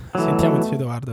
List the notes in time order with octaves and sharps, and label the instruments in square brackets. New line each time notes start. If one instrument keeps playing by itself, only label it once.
[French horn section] B2 A3 [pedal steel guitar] E3 F#3